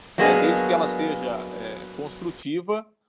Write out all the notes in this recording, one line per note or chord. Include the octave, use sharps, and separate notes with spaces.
F#3 G#3 A#3 B3 D4 G#4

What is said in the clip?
né? Desde que ela seja é, construtiva,